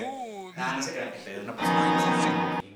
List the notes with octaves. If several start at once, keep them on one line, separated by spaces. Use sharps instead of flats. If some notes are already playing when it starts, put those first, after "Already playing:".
D#3 F3 F#3 B3 C#4 D#4